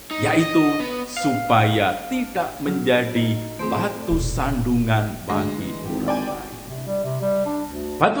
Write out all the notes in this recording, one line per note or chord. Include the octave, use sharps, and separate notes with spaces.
D#4
D#5
B3
F5
F#3 F6
D#4
F3 A3 C4 G#4 C5
E1 A#2
D2 G#3
E3
G#1
D5 G5 G#5
C3
G3
C3
G3
D4
D2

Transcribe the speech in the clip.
yaitu supaya tidak menjadi batu sandungan bagi orang lain. Batu